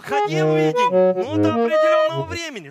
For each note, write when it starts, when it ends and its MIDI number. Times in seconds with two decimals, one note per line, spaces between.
0.10 0.25 68
0.27 0.69 51
0.74 0.87 71
0.89 1.11 54
1.12 1.21 54
1.27 1.49 44
1.50 1.67 58
1.72 2.06 75
2.11 2.20 49
2.24 2.34 42